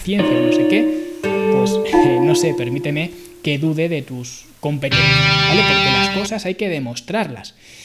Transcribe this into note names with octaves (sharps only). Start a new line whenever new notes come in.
D#4 F4 C#5 D5
G3 A4
D#4 F4 C#5 F5 A5
D#2 C3 G3